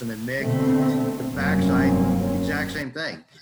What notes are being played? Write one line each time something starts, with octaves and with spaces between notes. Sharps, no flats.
B2 D3 A3 C4
F1 G2 F#3 A#3 C4 C#4